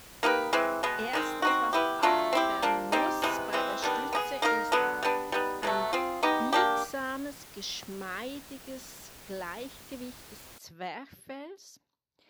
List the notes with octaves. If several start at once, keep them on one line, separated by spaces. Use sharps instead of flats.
A#3 D#4 G4 B4
E3 G#3 C4
B2 G#3 B3
D#3 G#3 C4
C4 D#4 F#4
B3 E4 G4
F#3 A3 D4 F4
C4 E4 G4
F3 A#3 D4
G3 C4 D#4 G4
C3 E3 G#3 B3
E3 G#3 C4
D#3 G3 B3 D4
B3 D#4 G#4
A#3 D#4 G4 A#4
D3 F#3 B3
G3 B3 D4
G3 B3 D#4
B2 F#3 A3
C4 F4 G#4
B3 D#4 G4
A#3 D4 G4